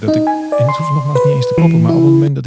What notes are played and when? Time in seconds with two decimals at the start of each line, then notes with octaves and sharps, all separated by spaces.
0.08 D#4
0.27 G#5
0.52 D5
0.69 C6
1.15 B4
1.58 E3
1.89 E4